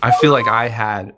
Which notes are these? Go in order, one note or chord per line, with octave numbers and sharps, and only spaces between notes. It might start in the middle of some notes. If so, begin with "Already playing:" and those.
F#5
D6
A#4
E6
C6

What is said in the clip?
I feel like I had